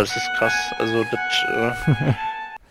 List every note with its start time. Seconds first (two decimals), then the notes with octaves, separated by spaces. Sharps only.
0.10 F#5
0.44 G#5
0.78 G#5
1.14 F#5
1.82 G#5
2.16 A5